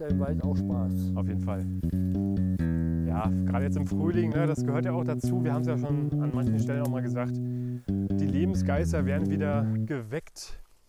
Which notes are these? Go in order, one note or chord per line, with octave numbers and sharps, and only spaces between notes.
F#2
E2
F#2
G2
F#2
E2
F#2
G2
F#2
E2
F#2
G2
A2
D3
B2
B2
D3
D3
B2
A2
B2
G2
G2
F#2
F#2
E2
F#2
G2
A2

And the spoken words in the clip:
ja im Wald auch Spaß. Auf jeden Fall. Ja, gerade jetzt im Frühling, ne, das gehört ja auch dazu. Wir haben es ja schon an manchen Stellen auch mal gesagt. Die Lebensgeister werden wieder geweckt.